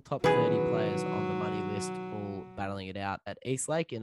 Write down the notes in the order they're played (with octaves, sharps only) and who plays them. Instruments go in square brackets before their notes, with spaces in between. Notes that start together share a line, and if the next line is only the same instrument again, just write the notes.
[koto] B2 G#4 [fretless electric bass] D#3 E3 C#4 [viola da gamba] F#3 [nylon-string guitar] B4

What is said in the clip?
Top 30 players on the money list, all battling it out at East Lake in